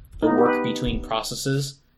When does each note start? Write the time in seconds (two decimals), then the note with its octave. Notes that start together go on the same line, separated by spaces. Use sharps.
0.23 D#4
0.30 B3
0.38 G4
0.46 B4